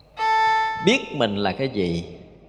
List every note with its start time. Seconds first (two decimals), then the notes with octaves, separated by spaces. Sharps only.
0.17 A4